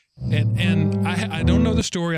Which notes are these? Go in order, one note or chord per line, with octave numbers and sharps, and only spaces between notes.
B1 A2
G#2 G3
E2 A#2